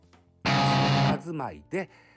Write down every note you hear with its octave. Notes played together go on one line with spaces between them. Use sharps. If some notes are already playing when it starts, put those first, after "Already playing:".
C2 C#3